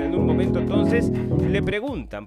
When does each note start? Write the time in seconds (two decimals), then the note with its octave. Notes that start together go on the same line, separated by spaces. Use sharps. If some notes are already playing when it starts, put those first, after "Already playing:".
Already playing: C#4 E4
0.17 E2 B2 G#3
0.46 B2 G#3
0.74 F#2 E3 G#3 C#4 E4
1.02 B2 G#3
1.31 E2 D3 F#3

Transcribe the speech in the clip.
en un momento entonces le preguntan,